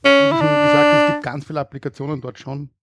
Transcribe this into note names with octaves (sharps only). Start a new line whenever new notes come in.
C#4
E4
D4